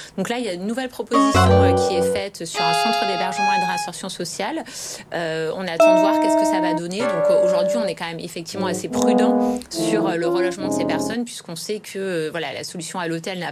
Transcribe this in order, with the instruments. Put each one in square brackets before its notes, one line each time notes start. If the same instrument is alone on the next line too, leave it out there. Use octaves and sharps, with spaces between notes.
[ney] C#4 [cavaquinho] C#5 D#5
[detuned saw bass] F#2 [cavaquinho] C5 E5 F#5 [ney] C#6
[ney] B4 [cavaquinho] D5 G5
[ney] B4
[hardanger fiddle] G#4 F5
G#5
[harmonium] D#4 [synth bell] E5
[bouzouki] G3 D4 C#5
[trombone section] G#2 F#3
G#3 A#3 B3
D#3 F3 A3 E4
C#4 F4
F2 C3 G#3 C#4 D#4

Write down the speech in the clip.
Donc là, il y a une nouvelle proposition euh, qui est faite sur un centre d'hébergement et de réinsertion sociale. Euh, on attend de voir qu'est-ce que ça va donner. Donc euh, aujourd'hui, on est quand même effectivement assez prudent sur le relogement de ces personnes puisqu'on sait que voilà, la solution à l'hôtel n'a